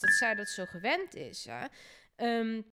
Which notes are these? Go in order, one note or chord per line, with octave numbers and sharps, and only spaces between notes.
G#6 A6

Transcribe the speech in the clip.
Dat zij dat zo gewend is. Hè? Ehm,